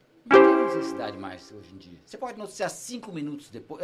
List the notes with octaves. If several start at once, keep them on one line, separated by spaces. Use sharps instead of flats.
C#4 E4 G4 C5